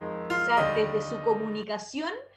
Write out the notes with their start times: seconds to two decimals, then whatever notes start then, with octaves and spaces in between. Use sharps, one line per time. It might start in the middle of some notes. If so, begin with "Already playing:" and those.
Already playing: F2 D#3 G#3
0.30 F4
0.57 D#2 D3 G3 D#5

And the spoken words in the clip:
O sea, desde su comunicación